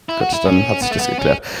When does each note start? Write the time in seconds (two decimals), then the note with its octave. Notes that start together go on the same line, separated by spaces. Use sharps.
0.09 E4
0.21 F#4
0.34 E4
0.46 C#4
0.82 B3
0.91 A3
0.99 B3
1.19 C#4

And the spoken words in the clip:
Gut, dann hat sich das geklärt.